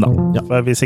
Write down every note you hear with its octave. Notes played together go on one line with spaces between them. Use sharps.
B2
F2
F3